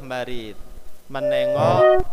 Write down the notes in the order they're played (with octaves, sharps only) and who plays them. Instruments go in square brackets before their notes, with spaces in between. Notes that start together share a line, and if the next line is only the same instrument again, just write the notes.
[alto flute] D5
[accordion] A2 C3
[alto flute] F#4 [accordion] D#5